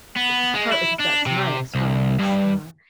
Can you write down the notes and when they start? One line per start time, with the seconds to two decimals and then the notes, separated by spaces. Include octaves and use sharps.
0.16 B3
0.54 G#3
0.72 E4
0.99 D4
1.26 C3
1.75 C2
2.19 G2